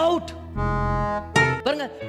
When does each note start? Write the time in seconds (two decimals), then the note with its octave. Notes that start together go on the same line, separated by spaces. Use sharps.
0.56 F1 G#3
1.36 C3 A4 A#4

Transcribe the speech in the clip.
அவுட் பாருங்க